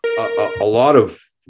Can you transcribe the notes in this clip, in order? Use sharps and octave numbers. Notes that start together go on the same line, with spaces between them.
A#4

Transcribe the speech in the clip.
a, a lot of